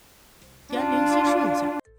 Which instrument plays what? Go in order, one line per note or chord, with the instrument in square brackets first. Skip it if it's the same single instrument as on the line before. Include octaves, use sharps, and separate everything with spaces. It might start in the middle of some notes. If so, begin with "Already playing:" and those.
[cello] D4 F4